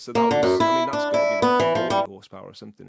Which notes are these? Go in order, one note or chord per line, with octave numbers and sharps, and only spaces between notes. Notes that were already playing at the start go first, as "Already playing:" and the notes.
A#3
D3
F#2
E4
D4
E4
B3
E3
F3
G3